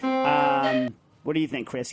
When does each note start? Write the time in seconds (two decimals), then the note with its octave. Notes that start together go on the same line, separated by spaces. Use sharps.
0.02 C4
0.64 D#5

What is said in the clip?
Um, what do you think, Chris?